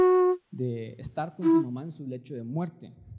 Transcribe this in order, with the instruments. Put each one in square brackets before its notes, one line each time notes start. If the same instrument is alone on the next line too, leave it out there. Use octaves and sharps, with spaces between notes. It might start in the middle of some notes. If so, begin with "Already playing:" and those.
Already playing: [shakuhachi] F#4
E4